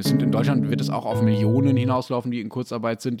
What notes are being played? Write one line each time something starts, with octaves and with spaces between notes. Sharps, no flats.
D3 G#3 C#4
A2 B4